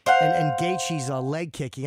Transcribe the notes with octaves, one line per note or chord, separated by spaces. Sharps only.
C5 F5 F#5